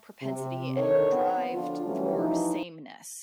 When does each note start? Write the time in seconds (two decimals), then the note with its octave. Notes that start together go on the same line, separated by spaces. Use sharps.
0.22 C3
0.77 D3 D#3 A4 C#5
1.12 B3 C4
1.54 D3 F3 D4 F4
1.86 C3 E3 F#3 G3 A3 C#4
2.18 E3 F3 D#4